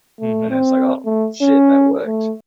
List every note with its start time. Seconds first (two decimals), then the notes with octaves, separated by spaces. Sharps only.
0.20 A3
0.51 C4
1.06 A3
1.41 C#4
2.06 A3